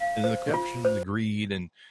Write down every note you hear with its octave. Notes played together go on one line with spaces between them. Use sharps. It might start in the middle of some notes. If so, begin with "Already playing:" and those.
Already playing: F5
C5
F4
C5